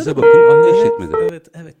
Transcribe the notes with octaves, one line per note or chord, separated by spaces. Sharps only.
A#4
A4